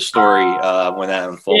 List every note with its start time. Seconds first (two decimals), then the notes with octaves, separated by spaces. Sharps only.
0.14 F5 F#5 A#5 C6 E6 F6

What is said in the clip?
story uh, when that unfolds.